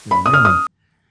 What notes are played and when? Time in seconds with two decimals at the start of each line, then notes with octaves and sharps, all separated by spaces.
0.11 B5
0.26 D#6
0.33 F6
0.45 D#6